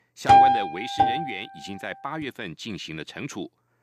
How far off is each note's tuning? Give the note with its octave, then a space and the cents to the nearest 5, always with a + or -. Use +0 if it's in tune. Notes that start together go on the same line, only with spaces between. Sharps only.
G5 +25
G5 -5